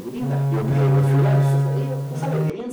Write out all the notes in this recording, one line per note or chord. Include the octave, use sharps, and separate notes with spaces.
C#3
C#3
D#3